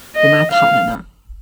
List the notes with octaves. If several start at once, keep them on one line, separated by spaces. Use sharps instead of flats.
D#5
F5